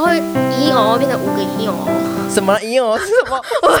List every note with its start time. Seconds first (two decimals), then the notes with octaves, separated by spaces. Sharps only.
0.05 G3 E4
0.35 C3 C4
0.66 G3 C4
0.95 E3
1.25 G3 D4
1.56 G3
1.87 G3 E4
2.17 G3